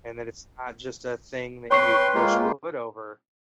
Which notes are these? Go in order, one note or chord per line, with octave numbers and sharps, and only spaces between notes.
B4 C#5 G5 C6 C#6 C7
G#3 A#3 F4